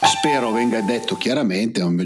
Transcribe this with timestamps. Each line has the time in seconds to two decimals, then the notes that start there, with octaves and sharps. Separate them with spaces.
0.02 G5 A5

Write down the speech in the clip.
Spero venga detto chiaramente,